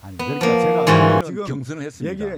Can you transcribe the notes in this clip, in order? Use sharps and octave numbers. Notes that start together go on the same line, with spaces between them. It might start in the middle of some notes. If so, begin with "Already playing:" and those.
B3
F3 A#3
G#2 E3 G3 F4 F#4